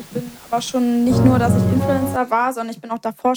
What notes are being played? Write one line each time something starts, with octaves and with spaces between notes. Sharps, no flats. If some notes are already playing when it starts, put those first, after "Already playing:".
A1 F#2 A#2 F#3 A3 A#3
G1 A#2 F#3 G#3
G2 F#3 C#4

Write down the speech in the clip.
Ich bin aber schon nicht nur, dass ich Influencer war, sondern ich bin auch davor